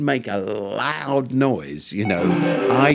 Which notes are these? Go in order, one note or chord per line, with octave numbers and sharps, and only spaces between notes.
F#5
A2 C3 D#3 G3 D4
C#3 D4 G5
B4 C5 D5 D#5 F#5
C4 F#4 G4
C3 D4 C#5 D5 G5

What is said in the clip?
make a loud noise, you know, mm. I